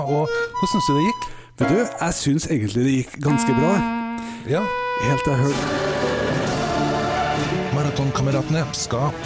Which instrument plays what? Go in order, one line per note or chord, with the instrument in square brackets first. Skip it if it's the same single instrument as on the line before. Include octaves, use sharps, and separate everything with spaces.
[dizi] F5
A#4
B5
[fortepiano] C#4 E4 A#4 F5
[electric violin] A#3
B4
[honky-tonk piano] B3
C3
C3
D3
F#5
D3
F#3
F#1
G3
D#4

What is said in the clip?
og hvordan syns du det gikk? Vet du, jeg syns egentlig det gikk ganske bra. Ja, Helt til jeg hørte Maratonkameratene skal,